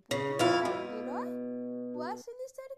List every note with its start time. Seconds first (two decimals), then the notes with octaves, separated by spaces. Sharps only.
0.11 C#3
0.39 F2 E4 F5
0.65 B2